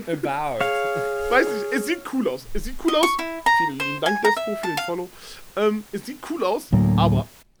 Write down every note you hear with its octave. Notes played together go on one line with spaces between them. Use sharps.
G#4 C#5 F5
D#5
C#6
E4
A#5
C5
G#5
A#5
E5
A5
F5
D2 A2 F#3 A#3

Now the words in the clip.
About. Weiß nicht, es sieht cool aus. Es sieht cool aus. Vielen lieben Dank, Despo, für den Follow. Ähm, es sieht cool aus, aber,